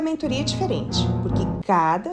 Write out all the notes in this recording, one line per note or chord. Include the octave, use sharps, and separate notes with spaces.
F1 A#2 G#3
E2 A#2 F3 F#3
G#1 E2 G#2 C#3 F3 G#3